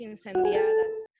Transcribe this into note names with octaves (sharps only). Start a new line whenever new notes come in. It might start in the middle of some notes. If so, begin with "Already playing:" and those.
F#4
G#4
A4